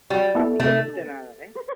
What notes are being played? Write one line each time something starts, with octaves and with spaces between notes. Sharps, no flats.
F#3 G3
B3 E4 A4
C3 A3